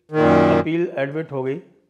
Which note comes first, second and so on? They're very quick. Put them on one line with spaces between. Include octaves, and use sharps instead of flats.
D#3 A#2 F#2